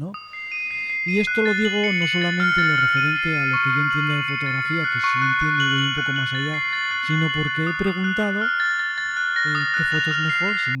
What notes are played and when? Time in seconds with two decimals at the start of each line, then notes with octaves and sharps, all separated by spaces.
0.14 D#6
0.33 C7
0.51 D#7
0.71 C7
0.90 C7
1.08 D#7
1.27 F#6
1.45 A6
1.65 F#7
1.84 C#7
2.02 F#7
2.21 A6
2.40 F6
2.58 A6
2.78 F6
2.97 D#7
3.15 C7
3.34 D#7
3.53 C#6
3.72 C7
3.90 F#7
4.10 F#7
4.28 C#7
4.46 A6
4.66 C7
4.84 F#6
5.04 C#6
5.22 F#6
5.41 F#6
5.60 F#7
5.78 F#7
5.98 F#6
6.16 F#7
6.35 A6
6.54 C7
6.73 A6
6.91 F#6
7.10 F#7
7.29 F#7
7.47 F#6
7.67 D#6
7.86 D#6
8.04 F#6
8.23 F#6
8.42 F6
8.60 A6
8.79 A6
8.98 A6
9.17 F#6
9.36 A#6
9.55 D#6
9.74 F#6
9.92 F7
10.11 F6
10.29 C7
10.49 F7